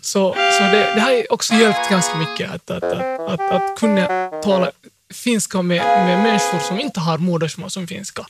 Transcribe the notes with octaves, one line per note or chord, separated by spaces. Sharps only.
G4 F5
A#3 F4 G#4 A4 D#5
B4 A#5 C#6
F2
C4
E3
G4
D4
F#3
D#3
C#3
A#3 C4 G#4 B4 F5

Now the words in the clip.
Så, så det, det har också hjälpt ganska mycket att, att, att, att, att kunna tala finska med, med människor som inte har modersmål som finska.